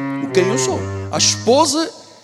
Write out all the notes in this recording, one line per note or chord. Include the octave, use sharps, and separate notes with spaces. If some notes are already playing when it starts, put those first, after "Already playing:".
Already playing: C#3
C3
G2
G#2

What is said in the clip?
o quem eu sou. A esposa